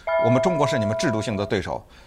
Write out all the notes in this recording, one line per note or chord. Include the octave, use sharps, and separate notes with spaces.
E5 B5 F6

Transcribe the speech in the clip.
我们中国是你们制度性的对手？